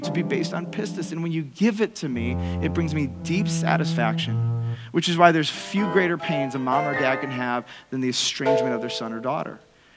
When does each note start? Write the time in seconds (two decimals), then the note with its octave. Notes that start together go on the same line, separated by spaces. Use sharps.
0.02 E3 F3 G3 G#3 D4
2.14 F2
3.18 E3
4.25 A#2
5.53 G3 F5
5.76 F2 E3 C4 D#5 B5 F#6 G6
6.20 D#3 E4 G4 G#5
6.55 A#4 C5
6.72 A3 A4 C5 F5
6.93 D4 G#4 D#5 F#5 A6 A#6
8.46 A4 B4 E5 A5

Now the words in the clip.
to be based on pistis. And when you give it to me, it brings me deep satisfaction, which is why there's few greater pains a mom or dad can have than the estrangement of their son or daughter.